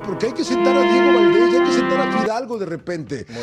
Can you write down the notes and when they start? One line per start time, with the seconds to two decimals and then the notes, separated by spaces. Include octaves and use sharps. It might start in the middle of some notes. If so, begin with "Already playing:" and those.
Already playing: C3 E3 G#3
0.48 G#3 E4 F4 A#4
1.58 E3 G3 C4 G4 C5